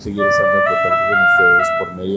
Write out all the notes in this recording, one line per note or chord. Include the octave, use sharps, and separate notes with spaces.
D5
D5
E5
E5
F5
F5
E5